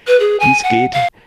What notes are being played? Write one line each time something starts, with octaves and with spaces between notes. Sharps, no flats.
B4
G#4
G#5
F#5
F5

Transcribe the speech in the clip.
Dies geht